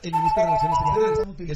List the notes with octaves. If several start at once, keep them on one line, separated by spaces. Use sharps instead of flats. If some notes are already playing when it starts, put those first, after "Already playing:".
A5
A5
E5
A5
A5
B5
A5
A4